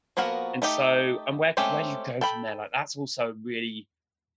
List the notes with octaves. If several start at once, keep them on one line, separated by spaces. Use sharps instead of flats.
F3 A#3 B3 F#4 A#4
A3 D#4 G4
G#3 A3 C4 C#4 G4
A4 G5 B5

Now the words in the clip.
and so and where could where do you go from there? Like that's also really